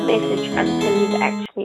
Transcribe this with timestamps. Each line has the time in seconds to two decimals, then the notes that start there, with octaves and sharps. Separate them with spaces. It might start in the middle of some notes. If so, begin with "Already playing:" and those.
Already playing: E3
0.08 C#3
0.23 C#3
0.37 G#3
0.52 E2
0.66 B3
0.81 G#3 A4
0.96 G#3
1.11 G#3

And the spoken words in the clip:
message until you've actually